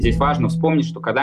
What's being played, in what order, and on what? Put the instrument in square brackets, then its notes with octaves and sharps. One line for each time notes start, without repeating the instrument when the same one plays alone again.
[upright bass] E3